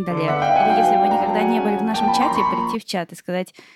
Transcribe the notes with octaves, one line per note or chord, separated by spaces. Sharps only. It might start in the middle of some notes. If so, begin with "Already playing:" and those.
Already playing: D5
D3
B3 E5 F#5
D#4 F5 G5
F#5 G#5
F#3
F5 G5
B3 F5 G5
D4
A#5
F#3
A5
G#3 F#5 G#5
C#4
F3
A#3 G5 A5
C#4 A5 B5
A#5 C6
F3 B5 C#6
A#3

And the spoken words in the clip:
Далер». Или если вы никогда не были в нашем чате, прийти в чат и сказать